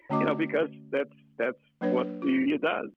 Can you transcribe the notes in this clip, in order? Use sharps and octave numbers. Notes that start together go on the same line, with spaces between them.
D3 A3 C#4 F#4 D#5 D6
F#3 A#3 D4 B4 C#5
F4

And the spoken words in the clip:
you know, because that's that's what media does.